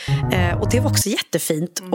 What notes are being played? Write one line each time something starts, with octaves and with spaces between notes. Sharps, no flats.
C#3
B2
F#2
G#2
G#2